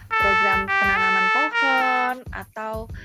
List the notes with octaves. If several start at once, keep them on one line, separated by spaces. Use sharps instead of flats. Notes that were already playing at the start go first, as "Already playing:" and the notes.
A4
G4
A4
A#4
A4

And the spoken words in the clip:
program penanaman pohon atau